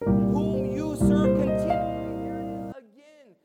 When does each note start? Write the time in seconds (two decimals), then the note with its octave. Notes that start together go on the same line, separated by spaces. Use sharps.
0.01 A#4
0.06 C2 A#2 G3 G4
0.53 C5
1.00 C2 A#2 G3
1.24 C5
1.47 D#5
1.70 F5